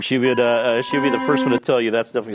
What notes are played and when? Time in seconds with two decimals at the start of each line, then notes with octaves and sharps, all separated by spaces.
0.23 B5 G#6
0.91 C4 B5 G6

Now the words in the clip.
She would uh, uh, she would be the first one to tell you that's definitely